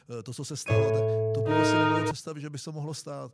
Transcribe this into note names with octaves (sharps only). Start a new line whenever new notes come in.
A2 C#5 D#7
D#4 A#4